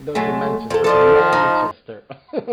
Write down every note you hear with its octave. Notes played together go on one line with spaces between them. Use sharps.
F#3 G#3 A3
F2 A4
F3 A4 D5 D#5
D#4